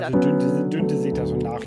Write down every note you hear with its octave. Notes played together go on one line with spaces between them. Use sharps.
F#3 B3 C#4
D3
F#3 A3 B3
D2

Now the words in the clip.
Also dünnte, dünnte sich das so nach